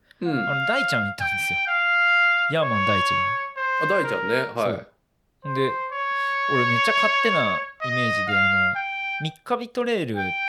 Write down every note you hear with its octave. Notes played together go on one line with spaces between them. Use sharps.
F5
G5
F5
C#5
C5
A#4
C5
C#5
D#5
F5
G5
G5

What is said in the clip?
うん。あの、大ちゃんいたんですよ。ヤーマン大地が。あ、大ちゃんね。はほんで、俺めっちゃ勝手なイメージで、あの、三日日トレイルっ